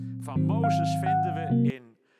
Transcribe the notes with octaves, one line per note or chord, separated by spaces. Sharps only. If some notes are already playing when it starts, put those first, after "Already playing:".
Already playing: A#2 F#3 C4
G#2 D#3 F#3 C4
F5
F#5
C3 F#3 A#3